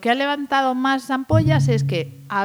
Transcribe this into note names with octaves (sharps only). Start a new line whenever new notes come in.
A2
E3
C#3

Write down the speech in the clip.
que ha levantado más ampollas es que, a